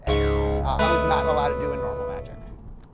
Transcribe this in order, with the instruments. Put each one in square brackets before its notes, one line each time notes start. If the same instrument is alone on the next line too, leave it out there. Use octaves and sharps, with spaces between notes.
[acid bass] C#2 [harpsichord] G#2 C#6
[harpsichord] A3 [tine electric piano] B4 D#6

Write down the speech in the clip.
uh, I was not allowed to do in normal Magic.